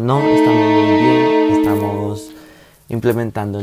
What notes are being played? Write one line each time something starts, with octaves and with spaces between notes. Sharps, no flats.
A3 D#4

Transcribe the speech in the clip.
no, estamos muy bien, estamos implementando